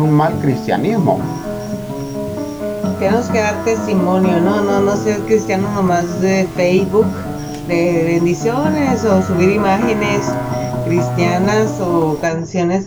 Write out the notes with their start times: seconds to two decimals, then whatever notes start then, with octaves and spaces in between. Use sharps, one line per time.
0.03 D3
0.27 A3
0.51 A3
0.74 D3
0.97 C#3
1.20 E2
1.44 G#3
1.67 G#3
1.89 C#3
2.14 G#3
2.37 D4
2.60 G#3
2.84 F#2
3.07 F#2
3.29 F#2
3.52 E4
3.76 G#2
3.99 D4
4.23 G#2
4.46 D4
4.69 B3
4.92 A2
5.15 A2
5.38 A2
5.62 E2
5.85 E2
6.08 G#3
6.31 E2
6.55 D3
6.78 F#2
7.01 F#2
7.25 D3
7.48 D3
7.71 D4
7.94 D3
8.17 E2
8.40 D3
8.64 F#2
8.87 F#2
9.11 F#2
9.34 E3
9.57 C#2
9.81 C#2
10.03 C#3
10.27 B2
10.51 B2
10.73 B2
10.97 B2
11.20 A3
11.43 B2
11.66 D4
11.90 D4